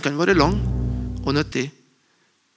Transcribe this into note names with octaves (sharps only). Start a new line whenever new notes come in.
B1 G2